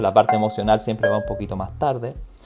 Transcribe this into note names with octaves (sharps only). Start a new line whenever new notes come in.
F#5
D5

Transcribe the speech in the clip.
La parte emocional siempre va un poquito más tarde